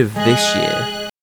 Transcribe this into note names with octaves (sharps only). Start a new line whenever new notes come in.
G#3 G#4 D#5 F#6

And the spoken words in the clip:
of this year.